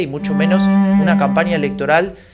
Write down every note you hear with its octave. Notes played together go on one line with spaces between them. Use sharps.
G3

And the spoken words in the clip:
y mucho menos una campaña electoral